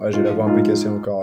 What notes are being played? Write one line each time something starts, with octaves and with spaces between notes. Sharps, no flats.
G#2 F4
F3
G#2 F4
F3